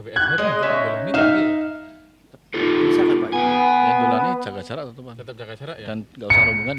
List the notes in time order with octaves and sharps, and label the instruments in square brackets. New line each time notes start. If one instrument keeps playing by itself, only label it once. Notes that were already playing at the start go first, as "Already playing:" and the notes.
[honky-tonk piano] F#6 G#6
[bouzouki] G#3 D#5
C#4 D#4 E5
[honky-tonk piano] D#4 [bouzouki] E5 F5
[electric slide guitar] D#4 F4 A4
[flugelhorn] B3 [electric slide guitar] F5 F#5 G#5
[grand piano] C#7